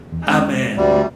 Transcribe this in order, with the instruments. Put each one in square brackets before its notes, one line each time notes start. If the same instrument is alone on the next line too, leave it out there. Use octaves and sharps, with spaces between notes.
[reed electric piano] E2
G#3 C4
[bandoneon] D2 G3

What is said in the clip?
Amen.